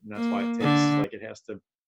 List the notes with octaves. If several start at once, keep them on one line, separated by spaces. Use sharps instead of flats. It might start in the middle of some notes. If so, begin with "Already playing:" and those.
A#3
D3